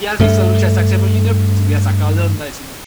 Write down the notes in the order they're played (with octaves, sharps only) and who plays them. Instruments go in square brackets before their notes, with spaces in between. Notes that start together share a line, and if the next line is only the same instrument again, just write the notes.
[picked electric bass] G2 A3